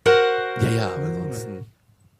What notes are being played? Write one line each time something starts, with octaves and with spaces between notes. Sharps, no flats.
F#4 A#4 C5 F#5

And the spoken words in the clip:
Ja, ja, aber ansonsten.